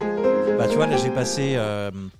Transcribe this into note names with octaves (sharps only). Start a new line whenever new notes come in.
F3 G#3 G#4
A#4
C4 C5
G#2
G#3 G#4
D#4 C5
A#3 A#4
G#5
C4 G4 G5
F3